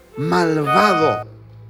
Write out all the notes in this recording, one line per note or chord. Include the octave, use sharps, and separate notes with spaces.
A4
D#5 F#5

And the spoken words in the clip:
malvado,